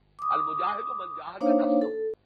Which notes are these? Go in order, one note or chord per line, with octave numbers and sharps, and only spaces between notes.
D6 D#6
A#3 D4 D#4 C5 C#5 F5
A4